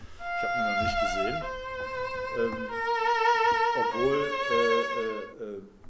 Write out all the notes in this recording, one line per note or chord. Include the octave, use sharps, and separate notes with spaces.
F5
C5
A#4
C#5